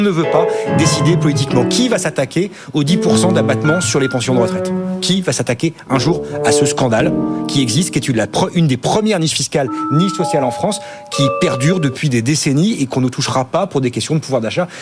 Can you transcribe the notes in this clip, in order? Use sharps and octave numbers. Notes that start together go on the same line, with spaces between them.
G#4 A4 B4 C#5 E5
G2 E3 F3 G#3 C#4
D#2 C#3 A4 C5 E5 C6
G#4
F#3 D4 E4 F#4
A3
A2
F6
F#3
D2
D3
D3 F#3 A#3 D4 D#4 G4
D#4 E6
D5 G#5
A#4 C#5 D6 E7
G4